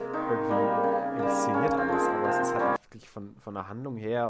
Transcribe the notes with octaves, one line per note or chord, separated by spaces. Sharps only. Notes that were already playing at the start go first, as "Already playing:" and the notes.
Already playing: C3 G#3 A#3
D#3 D#4
G3 A#3
C#3
G3 A#3
C#3 C#4
C4
F3 G#3
A#3
C3 C4
G3 A#3 C#4